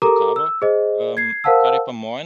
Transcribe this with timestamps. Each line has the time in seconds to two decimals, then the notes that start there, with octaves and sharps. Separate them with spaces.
0.02 G4 A4 A#4 A#5 D6
0.36 E6
0.62 G#4 C5 D#5
1.17 G#6 C7
1.44 A#4 C5 F5 F#5 A5 E6